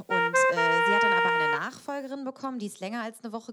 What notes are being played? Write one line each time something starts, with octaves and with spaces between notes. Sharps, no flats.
A#4
C5
A#4